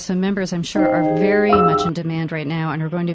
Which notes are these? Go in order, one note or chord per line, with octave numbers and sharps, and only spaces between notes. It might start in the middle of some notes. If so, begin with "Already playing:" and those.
D#4 C5 G5
G4 G#4 G5
F5 E6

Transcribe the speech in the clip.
So members, I'm sure, are very much in demand right now and are going to